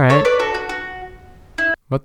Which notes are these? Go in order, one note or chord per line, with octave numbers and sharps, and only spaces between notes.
A4 C#5
B4 D5
F#4 A4
F#4
F#4
E4